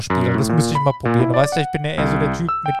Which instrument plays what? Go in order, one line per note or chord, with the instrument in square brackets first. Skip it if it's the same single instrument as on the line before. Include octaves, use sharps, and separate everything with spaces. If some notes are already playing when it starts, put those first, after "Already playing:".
[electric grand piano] F#2
A2
A#2
B5
A#2
E4
D5
F#5
C2
E6
G5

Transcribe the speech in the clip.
spielen. Das müsste ich mal probieren. Du weißt ja, ich bin ja eher so der Typ mit